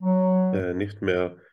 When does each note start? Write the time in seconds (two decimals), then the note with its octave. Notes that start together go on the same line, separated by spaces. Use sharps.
0.02 F#3